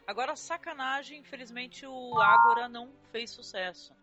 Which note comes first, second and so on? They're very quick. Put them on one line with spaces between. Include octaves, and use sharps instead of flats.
A5 D6 F6 C6 A#5